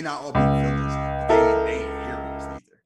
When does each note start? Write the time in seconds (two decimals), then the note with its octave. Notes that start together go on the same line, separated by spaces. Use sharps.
0.35 C#2
1.29 E4 A4 A#4